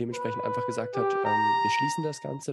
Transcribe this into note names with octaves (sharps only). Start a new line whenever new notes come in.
B4
G4
A#5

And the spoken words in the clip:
dementsprechend einfach gesagt hat, ähm, wir schließen das Ganze.